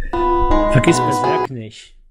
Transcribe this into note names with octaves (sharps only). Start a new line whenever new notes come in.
B3 F4
G#3 D#4
B3
F#4 G#4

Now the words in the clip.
Vergiss Nice. Berserk nicht.